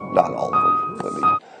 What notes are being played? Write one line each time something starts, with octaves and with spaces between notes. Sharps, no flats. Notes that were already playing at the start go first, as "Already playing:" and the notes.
Already playing: C#6
D#6
D#6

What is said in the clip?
Not all of them. Let me